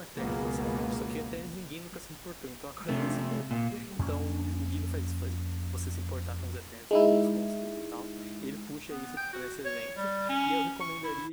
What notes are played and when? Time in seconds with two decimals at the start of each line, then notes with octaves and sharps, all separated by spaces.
0.17 C#2 F#2 B2 A#3 B3
2.89 C3 A3
3.51 A#2
3.99 F2 A#3 C#4
6.91 G#3 D#4 E4
8.90 B3
9.17 G5
9.33 F#4
9.65 C#5
9.96 G3
10.29 C#4
10.80 C#6
11.04 E4